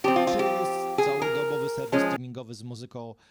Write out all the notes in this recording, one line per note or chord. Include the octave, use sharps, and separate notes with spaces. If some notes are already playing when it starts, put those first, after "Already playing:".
F3 C4 G4
F4
F4
G4
G#4
A#4
F3 G#3 C#4 G#4